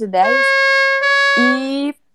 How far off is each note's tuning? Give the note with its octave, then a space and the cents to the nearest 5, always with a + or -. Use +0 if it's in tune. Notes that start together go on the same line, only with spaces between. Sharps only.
C#5 -35
C#5 +15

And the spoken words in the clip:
ideias, e